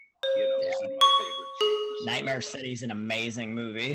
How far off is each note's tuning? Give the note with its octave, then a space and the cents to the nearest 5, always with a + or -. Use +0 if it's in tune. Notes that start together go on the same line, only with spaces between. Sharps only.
C5 +40
C#6 +10
G#4 +25